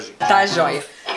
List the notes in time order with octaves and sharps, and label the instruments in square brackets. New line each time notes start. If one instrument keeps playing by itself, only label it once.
[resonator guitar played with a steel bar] A#2 C#5 F#5 G#5
C3 E3 F4 G4